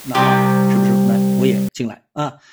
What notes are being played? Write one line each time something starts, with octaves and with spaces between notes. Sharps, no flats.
C2 C3 G3 G4